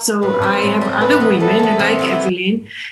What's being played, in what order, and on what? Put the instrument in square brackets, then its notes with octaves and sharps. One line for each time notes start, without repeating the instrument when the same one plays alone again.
[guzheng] A2 [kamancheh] B4
[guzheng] G3 C4
A2
G3 C4
[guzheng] C3 [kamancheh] B4
[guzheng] E3 B3
[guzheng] C3 [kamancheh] A4
[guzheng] E3 B3
C3
E3 B3 E4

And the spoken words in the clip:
So I have other women like Evelyn